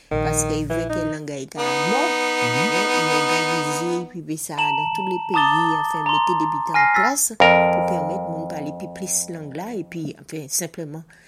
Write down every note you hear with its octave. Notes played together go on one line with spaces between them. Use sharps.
A#1 D#3
E3
D#4
B3 D#4
A5 A#5 E7 F#7
A5 A#5 D6 D#6 A6 G7
A#5 C6
G#5 F6 A#6 C7
E6 A6 B6
F2 A#4